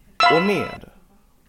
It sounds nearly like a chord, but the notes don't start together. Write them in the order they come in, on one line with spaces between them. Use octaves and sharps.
E6 F5 B5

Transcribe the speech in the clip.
och ner.